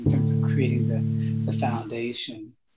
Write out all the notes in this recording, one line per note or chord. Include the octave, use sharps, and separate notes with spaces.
A2 D3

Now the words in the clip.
in terms of creating the, the foundation.